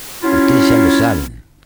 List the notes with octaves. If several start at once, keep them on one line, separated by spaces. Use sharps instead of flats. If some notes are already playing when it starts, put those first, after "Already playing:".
F#3 C#4 E4 F4